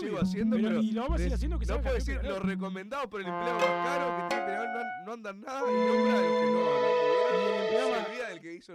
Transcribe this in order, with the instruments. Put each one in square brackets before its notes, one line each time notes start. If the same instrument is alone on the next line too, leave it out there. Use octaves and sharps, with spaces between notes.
[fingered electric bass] F#3
A3
A#1
F#3
[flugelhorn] F3
[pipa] G#4 C5 C6
[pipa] G#3 C#4 F4 [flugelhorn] F#5
[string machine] A3 A6 C7 [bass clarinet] B4
[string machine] A4 D#5 E5